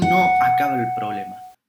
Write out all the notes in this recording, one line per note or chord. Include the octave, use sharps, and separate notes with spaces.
F#5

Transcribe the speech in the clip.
no acaba el problema.